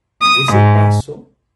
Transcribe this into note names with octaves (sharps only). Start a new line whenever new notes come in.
D#6
G#2